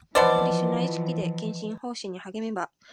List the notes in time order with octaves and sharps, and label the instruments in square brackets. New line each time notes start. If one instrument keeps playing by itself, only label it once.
[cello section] E3 F3 [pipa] B3 C5 D5 [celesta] B4 D#5 A5